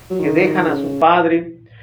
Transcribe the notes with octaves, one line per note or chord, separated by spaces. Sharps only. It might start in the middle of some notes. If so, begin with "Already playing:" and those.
F#3
D#3
C#3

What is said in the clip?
que dejan a su padre,